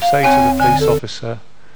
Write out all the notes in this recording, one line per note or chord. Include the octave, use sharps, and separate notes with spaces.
F5
D#2 C4 C#5 G#5
D3 G#5
A4